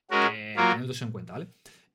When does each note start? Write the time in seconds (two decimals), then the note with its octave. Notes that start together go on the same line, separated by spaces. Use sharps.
0.10 G#3 C#4 F#4 A#4
0.56 F#3 A#3 F4 A#4